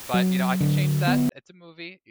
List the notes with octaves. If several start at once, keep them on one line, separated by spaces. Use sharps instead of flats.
F#3
D3
B3